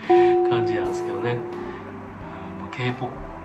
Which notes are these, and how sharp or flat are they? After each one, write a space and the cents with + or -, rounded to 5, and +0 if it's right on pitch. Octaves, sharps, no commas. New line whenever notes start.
F4 +20 F#5 +0